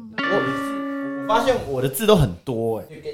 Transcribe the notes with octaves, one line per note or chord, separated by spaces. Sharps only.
C#4 D5